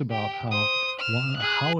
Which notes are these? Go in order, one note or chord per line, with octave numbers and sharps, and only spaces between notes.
G4 G5
C5 D#6
F6 E7
G#4 F#6